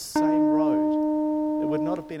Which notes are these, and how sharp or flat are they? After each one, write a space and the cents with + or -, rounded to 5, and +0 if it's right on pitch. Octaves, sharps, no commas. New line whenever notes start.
D#4 -35